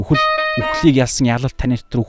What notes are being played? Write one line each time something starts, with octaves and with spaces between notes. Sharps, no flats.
D#5
D#5
D#4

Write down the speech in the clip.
Үхэл үхлийг ялсан ялалт таны дотор.